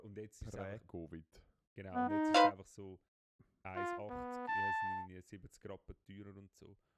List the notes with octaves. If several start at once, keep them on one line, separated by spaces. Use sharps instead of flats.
B3
D#4
B4 C5 F5
F4
B3
A5